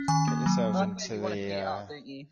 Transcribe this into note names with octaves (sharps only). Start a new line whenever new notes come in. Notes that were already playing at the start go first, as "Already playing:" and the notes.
Already playing: C#4
D#3 G#5
A#3
F#3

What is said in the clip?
Get yourselves Well, into suppose you want to the uh, up, don't you?